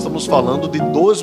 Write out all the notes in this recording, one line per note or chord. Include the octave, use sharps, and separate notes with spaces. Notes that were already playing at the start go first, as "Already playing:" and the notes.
Already playing: C#2 C#3 F#3 A#3
G#1 F#2 F3 G#3 C#5
C#5
D#3 F#3 A#3 F5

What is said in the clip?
estamos falando de dois